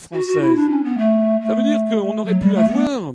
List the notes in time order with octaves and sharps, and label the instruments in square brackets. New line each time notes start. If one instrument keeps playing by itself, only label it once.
[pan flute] F#4
F#4
E4
D4
C#4
B3
A3
A3
F#3
G3
A3
B3